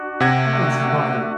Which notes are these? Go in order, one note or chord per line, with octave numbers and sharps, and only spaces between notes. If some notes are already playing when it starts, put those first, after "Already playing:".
C3 F#5 G#6 A#6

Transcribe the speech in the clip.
更奇怪的，